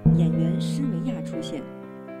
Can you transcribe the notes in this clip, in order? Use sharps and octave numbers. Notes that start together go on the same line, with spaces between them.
E3 A#3